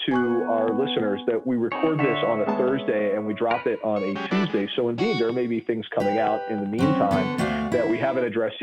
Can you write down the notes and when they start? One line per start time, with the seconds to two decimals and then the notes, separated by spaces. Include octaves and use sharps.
0.11 B3 G#5 C#6 F#6
1.72 C4 D#4 C#5 G#5
1.99 D3 C#5 E5
2.46 G#3 B3 A5
3.51 A#4 B4
3.96 C#5
4.16 F#3 G#3 C#4 G4
4.31 D4 E4 F#4 A4 B4 D5
4.49 G#3
4.99 F#4
6.00 G4 B4
6.78 F#3 C4 C#4
7.11 D3 B3 A4
7.38 D2 A3 F#4 D5 F5
7.72 E4